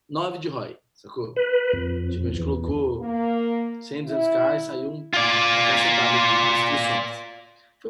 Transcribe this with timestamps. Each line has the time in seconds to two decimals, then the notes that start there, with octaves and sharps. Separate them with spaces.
1.36 B4
1.73 F2
2.35 E2
3.00 A#3
4.06 E4
5.14 F4 D5